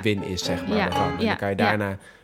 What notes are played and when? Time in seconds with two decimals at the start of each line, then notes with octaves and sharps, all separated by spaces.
0.18 A4
0.42 F2 C4 C#4
0.72 D5
0.92 D2 C#4 G#4 F#7